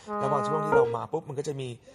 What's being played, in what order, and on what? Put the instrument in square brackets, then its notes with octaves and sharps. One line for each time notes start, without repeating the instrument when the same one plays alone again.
[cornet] G#3
[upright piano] A#4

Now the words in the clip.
แล้วพอช่วงที่เรามาปุ๊บมันก็จะมี